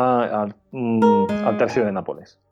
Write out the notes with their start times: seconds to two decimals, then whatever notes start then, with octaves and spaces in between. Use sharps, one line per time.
1.02 A#4
1.29 G#3
1.70 G#5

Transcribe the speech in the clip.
mm, al tercio de Nápoles.